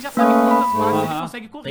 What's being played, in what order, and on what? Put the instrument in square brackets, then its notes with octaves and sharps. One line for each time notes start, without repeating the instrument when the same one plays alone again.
[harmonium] A3 C#4 B4 [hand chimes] A#3 F5 D#6
[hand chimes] B5
[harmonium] G#2 A3